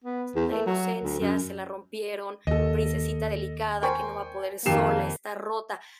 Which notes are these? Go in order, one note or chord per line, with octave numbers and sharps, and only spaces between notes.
B3
E2
A3
F#3
D2
F#2
D#2 A4 D#5
A#4 C5 G5 G#5 C#6
F2 D#3 A#3 G4 C7 E7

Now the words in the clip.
la inocencia, se la rompieron, princesita delicada que no va a poder sola, está rota,